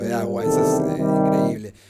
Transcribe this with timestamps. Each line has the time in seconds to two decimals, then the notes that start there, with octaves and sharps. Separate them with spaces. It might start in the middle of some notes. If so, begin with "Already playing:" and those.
Already playing: A#2 G3 A#3
0.39 E2 C3 D#3 G3 A4
0.95 C3 D#3 G3